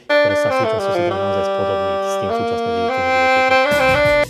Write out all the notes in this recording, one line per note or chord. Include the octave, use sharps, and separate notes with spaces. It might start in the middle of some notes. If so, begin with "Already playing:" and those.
D4
D4
C4
A3
G3
F3
G3
A#3
C4
C4
D4
C4
D4